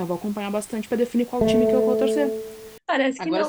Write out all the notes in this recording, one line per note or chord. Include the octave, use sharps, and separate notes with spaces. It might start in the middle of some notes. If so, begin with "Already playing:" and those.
A3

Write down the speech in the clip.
Eu vou acompanhar bastante pra definir qual time que eu vou torcer. Parece que agora não.